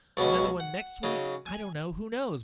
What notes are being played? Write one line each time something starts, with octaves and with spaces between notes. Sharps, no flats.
C#2 B2 F#3 C#4 C#6
F#5
C#3 F#3 D#4
G#5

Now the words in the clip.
another one next week. I don't know, who knows?